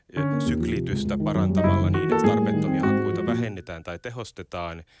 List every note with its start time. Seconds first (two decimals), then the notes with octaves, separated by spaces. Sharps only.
0.16 D3 C#4
0.32 A#3
0.46 D#2
0.60 F3
0.75 C3
0.91 C#2
1.05 C#2
1.20 D#3
1.35 F#2
1.49 G3
1.58 D#4
1.64 F#1 E4
1.79 D#3
1.94 E3 F#4
2.08 A#3 A4
2.24 A2 G#4
2.39 G3
2.53 D#3
2.68 C4
2.83 G#2 F#4
2.98 G#3
3.12 F3
3.27 A#2